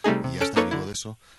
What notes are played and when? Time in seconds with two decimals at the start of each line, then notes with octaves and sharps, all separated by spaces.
0.04 C3 G3 A3 D#4 G#4
0.24 C3
0.41 C#4 A4 F#6 D7
0.56 A#3 D#4 A4 B4 C#5
0.71 D3 E4